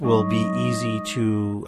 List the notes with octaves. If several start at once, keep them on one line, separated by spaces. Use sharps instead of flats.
F#3 G#3 D#4 D#5 C#6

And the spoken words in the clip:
will be easy to,